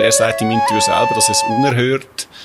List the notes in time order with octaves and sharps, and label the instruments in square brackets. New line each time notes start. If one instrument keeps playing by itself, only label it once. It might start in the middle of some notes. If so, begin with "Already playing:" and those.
Already playing: [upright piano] C#5
[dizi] D5
E5
F#5
G#5
B5
A5
G#5